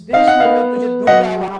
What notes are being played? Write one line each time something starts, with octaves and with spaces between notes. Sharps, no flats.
D#4 F5
F#5
B3 F5
B3
F#3 D#5 F#5